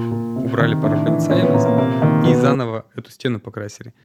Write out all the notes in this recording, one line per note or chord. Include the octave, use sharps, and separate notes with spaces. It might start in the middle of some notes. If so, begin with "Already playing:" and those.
Already playing: A#2
A#2
C3
D#3
A2 D4
E3
A#2 C#4
B3
A#2 A#3
A#3
C3 A#3
D#3 A#3
B2 B3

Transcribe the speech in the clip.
убрали паропроницаемость, и заново эту стену покрасили.